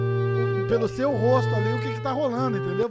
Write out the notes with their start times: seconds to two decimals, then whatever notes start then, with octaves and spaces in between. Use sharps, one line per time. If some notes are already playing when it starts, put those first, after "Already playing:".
Already playing: A#2 G4
1.08 A#2 A4
2.36 C3 G4